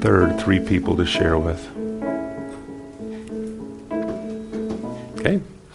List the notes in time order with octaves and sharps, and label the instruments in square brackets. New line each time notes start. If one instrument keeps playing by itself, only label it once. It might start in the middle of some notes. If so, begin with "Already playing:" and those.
Already playing: [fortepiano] A3 A4
A2 E4
A3
A2
C#3 E4
C#3
A3
C#4
C#3 E4
C#3
C#3
A3
A3
C#3
A3 E4
A3
A3
B2
A3